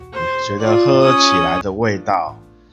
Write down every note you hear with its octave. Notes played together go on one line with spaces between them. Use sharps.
C5
F4 D5
C#4 D#6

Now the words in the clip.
你觉得喝起来的味道？